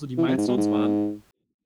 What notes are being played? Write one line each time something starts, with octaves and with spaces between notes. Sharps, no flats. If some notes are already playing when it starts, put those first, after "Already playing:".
E3
C3
G#2
B2
G#2